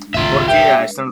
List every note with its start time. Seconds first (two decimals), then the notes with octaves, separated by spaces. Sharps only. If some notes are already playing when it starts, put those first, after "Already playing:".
0.14 G#1 C#2 A2 F4 E5
0.48 G4 E5